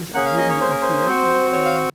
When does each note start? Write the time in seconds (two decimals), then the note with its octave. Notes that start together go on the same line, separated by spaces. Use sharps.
0.14 A#3 C#4 G#4 F#5
0.25 F5
0.38 D#5
0.49 C#5
0.61 C5
0.70 A#4
0.82 C5
1.06 C4 F#4
1.53 C#5
1.65 F5